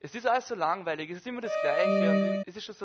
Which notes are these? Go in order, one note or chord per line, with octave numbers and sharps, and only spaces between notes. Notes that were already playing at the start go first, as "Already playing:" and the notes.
D5 D#5
G3